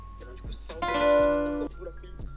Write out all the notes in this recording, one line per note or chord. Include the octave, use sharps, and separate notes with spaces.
F4
B4
D4
B4